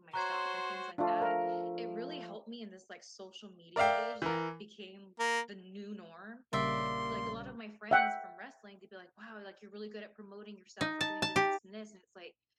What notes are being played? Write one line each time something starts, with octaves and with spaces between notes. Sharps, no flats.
F#4 C5 C#5 A#5 C6 C#6 F#6 G#6
F3 A3 D4 F4
A#4
A#4 D5 E5 F5 G5
E3 A#4
A#3
A#1 C#3 G3 A#3 D5 E5 C6
E5 F#5 G5
D#4
A5
A5
G4